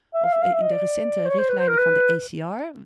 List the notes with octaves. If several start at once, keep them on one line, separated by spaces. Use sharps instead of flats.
E5
F5
E5
F5
E5
D#5
D5
C5
C#5
C5
B4
C5
A#4
B4